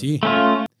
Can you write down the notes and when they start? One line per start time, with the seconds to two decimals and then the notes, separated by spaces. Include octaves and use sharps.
0.23 A3 C#4 F4